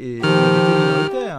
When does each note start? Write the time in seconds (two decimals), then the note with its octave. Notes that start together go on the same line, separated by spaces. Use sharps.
0.23 D#3 F3 G4 F6